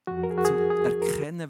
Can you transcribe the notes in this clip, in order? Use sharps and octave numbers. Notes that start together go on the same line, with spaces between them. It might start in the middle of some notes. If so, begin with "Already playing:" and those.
F2 F3 F#4
A#4
G#4
F#4
G#4
G#4
A#4